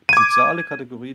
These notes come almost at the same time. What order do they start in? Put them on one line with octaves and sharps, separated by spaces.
D#7 G#6 D6